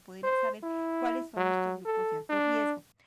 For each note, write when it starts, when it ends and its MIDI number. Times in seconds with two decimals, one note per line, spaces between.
0.23 0.50 72
0.63 1.25 64
1.36 1.75 54
1.85 2.19 69
2.29 2.74 62